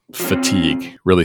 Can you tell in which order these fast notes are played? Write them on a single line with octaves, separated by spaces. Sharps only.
F3 C#4 C4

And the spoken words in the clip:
fatigue really